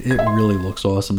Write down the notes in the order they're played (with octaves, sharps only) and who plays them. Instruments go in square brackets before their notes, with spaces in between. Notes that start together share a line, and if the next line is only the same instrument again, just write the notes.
[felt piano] G#6
E5
C6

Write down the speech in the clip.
It really looks awesome.